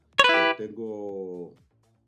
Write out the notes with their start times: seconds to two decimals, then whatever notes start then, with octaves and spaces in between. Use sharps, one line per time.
0.19 C#5
0.24 B4
0.29 E4
0.34 G4